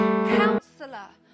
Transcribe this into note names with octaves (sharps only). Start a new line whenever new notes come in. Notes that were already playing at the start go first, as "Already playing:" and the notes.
Already playing: G3 A3
G#3 A#3